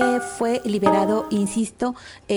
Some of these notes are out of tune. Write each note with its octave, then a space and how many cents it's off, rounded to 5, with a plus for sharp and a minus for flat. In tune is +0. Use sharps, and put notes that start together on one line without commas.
G4 +0 F#5 -35
D#4 +5 G#4 +10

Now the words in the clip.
fue liberado, insisto,